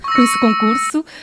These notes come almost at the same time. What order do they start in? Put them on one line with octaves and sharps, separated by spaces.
C#6 E6 A#6 C#7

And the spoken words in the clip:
com esse concurso